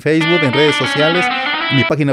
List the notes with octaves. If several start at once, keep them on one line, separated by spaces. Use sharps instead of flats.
D4
D#4
D4
C#4
C#4
B3
C4
D4
D#4
E4